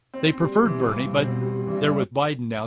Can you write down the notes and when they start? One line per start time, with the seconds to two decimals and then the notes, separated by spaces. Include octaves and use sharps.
0.14 C4
0.40 G3
0.65 C3 E3
0.90 G2
1.16 B2 C4
1.41 G3
1.67 G2 E3